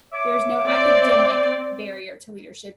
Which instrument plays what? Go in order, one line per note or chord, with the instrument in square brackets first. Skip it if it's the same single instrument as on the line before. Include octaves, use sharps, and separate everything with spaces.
[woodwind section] C#5 E5 D6
[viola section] C4 D5